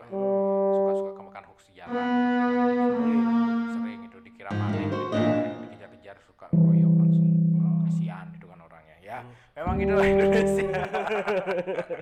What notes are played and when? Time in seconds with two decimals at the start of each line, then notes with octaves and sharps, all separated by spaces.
0.12 G3
1.89 B3
2.92 A#3
4.50 G#2 F3
4.69 G2 D#3
4.92 F#4 C5
5.12 A#2 E3 F3 D4 F4 D#5
6.53 E3 G3
9.67 D#2 G3